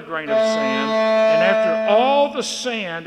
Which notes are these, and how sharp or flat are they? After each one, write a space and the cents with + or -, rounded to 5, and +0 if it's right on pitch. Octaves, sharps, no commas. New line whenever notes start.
A3 +0 E5 +0